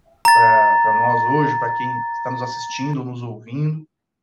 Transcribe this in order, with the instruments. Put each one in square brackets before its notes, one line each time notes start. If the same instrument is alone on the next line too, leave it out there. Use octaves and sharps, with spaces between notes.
[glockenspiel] A#5 A6